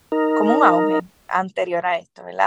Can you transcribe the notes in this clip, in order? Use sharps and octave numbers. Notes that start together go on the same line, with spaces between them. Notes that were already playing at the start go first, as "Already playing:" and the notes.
D#4 A#4